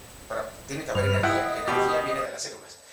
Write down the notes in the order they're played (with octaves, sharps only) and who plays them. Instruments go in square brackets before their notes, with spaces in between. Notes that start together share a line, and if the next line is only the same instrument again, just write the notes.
[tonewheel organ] G2 B4 F6
[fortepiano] E4 F#5 G5 [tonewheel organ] D#5
[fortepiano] B2 G4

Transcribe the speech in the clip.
para, tiene que haber energía. La energía viene de las células